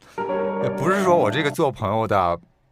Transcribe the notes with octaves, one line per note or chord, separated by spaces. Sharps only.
G3 A#4
C#5
A#4
G3 D5
E5
E5
D3 F5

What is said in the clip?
也不是说我这个做朋友的，